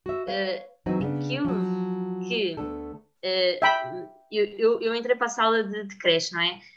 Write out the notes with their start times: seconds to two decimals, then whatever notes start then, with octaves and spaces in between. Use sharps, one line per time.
0.06 F#4 E5
0.27 B4 C#5 F5
0.86 E3 F#3 C4 D#4 F#4 B4
1.00 C#3 B3 D4
1.45 F3 F#3
2.57 D2 A3 B3 D4 A4
3.62 E5 G5 B5